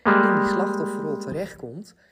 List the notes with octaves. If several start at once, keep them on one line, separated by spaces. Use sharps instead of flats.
G3 G#3 A#3